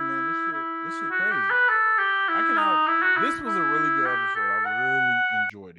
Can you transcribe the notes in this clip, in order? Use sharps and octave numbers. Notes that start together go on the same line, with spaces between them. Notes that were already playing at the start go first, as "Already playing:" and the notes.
Already playing: E4
E4
F#4
G4
B4
A4
G4
E4
D#4
E4
F#4
E4
E4
G4
A4
F#5